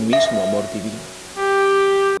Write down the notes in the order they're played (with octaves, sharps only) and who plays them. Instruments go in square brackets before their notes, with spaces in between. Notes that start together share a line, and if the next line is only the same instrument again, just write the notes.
[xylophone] E5
[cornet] G4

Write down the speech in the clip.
mismo amor divino.